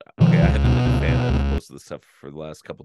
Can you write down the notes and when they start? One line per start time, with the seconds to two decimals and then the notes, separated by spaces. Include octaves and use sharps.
0.20 B2 D#3 F3
0.42 C#2
0.64 B2
0.86 C#2
1.08 B2
1.29 C#2